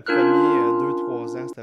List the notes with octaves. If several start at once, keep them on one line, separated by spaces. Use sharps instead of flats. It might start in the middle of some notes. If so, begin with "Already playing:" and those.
C#4 D4 F4 A#4 F6 F#6